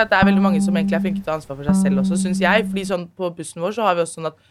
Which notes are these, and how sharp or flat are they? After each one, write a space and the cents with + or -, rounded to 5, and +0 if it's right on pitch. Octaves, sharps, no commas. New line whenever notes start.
G3 +10
G3 -45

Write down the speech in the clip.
er at det er veldig mange som egentlig er flinke til å ta ansvar for seg selv også, syns jeg. Fordi sånn på bussen vår så har vi også sånn at